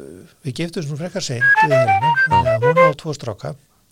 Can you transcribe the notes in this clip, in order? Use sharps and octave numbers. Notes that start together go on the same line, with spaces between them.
G#6
A5
E5
G5
A#5
G6
A#5
E5
B4
C5